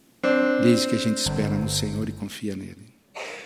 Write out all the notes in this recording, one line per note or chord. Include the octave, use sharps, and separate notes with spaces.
C4 D4
G1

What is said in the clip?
desde que a gente espera no Senhor e confia nele.